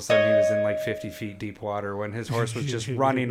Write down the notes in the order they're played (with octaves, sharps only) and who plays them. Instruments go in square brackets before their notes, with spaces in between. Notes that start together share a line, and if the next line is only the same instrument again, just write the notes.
[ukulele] C#5 D#5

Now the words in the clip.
sudden he was in like 50 feet deep water when his horse was just running